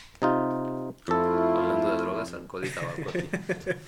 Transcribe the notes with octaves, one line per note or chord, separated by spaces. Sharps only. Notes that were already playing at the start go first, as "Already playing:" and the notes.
C3 D#4 F4
F2 A3 E4 F4 A4